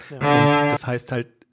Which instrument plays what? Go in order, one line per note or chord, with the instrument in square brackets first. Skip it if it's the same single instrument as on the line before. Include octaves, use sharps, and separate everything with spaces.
[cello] D3